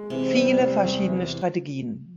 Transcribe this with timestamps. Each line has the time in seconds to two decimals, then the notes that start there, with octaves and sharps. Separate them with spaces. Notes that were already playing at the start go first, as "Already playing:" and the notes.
Already playing: G#3
0.10 C3 E3
0.36 G3
0.60 G3
0.85 E2
1.09 E3